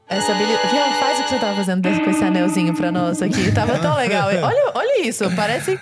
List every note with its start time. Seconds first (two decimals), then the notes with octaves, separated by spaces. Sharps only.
0.11 D4 G#4 B4 A#5 F#6 C7
1.84 D4 D#4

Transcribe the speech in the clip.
Essa habilidade. Pyong, faz o que você tava fazendo com esse anelzinho pra nós aqui. Tava tão legal. Olha, olha isso, parece.